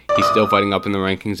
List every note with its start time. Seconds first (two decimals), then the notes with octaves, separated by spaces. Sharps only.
0.09 D5
0.15 D6
0.22 D#6